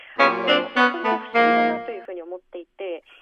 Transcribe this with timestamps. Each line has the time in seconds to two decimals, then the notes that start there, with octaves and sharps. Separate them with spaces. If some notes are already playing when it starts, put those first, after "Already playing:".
0.18 A#2 F#3 B3 C#4
0.47 C4 D4
0.75 B3 C#4
1.05 A3 B3
1.34 G#2 F3 A#3